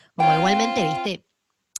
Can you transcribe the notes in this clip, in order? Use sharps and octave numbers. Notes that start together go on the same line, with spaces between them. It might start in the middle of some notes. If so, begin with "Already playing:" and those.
C4 F4 C#5 G5